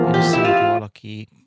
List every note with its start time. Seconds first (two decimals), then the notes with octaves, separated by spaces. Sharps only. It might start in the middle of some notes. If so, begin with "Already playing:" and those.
Already playing: E2 C3 F3 A#3
0.14 G4
0.33 E4
0.44 F4